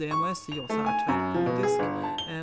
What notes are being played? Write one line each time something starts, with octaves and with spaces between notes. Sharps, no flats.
C#6
F7
A3
G#5
F#2
F3
B2
G#4
G1
A5
G7